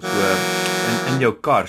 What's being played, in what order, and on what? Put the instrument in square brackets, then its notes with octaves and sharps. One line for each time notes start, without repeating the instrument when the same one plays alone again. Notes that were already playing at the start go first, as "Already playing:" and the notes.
[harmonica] E3 F#3 A#3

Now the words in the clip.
So in in jou kar.